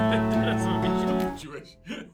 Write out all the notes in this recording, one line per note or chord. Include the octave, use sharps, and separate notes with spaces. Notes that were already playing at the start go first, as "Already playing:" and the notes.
Already playing: A2 A3
F#3
A2
F#3
F#3
C#4